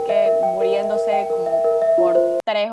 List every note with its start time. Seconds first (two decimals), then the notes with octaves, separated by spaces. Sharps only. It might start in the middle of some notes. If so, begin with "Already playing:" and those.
Already playing: A#4 G5
0.09 E5
0.26 A#4
0.43 G5
0.61 A#4
0.77 E5
0.95 A#4
1.13 G5
1.30 A#4
1.46 E5
1.65 A#4
1.82 E5
1.98 F4
2.15 C5